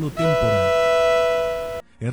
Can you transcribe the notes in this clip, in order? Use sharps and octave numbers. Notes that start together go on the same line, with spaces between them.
B4 E5